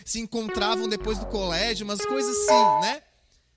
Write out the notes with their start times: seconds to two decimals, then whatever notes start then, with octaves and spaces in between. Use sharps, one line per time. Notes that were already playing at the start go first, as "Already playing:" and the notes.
0.49 F#4
1.00 F#1
1.99 G#4
2.48 D#5 A5 B5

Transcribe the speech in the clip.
se encontravam depois do colégio, umas coisas assim, né?